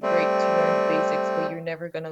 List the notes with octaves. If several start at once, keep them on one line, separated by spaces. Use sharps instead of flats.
G3 A3 C4